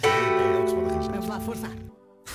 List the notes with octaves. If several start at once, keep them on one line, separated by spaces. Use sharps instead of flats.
A3 F#4 G4 B4